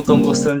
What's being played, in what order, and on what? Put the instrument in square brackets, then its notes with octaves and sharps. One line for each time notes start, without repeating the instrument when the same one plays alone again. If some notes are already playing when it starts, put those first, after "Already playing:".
[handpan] C#3 G3 A#3 C4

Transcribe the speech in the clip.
estão gostando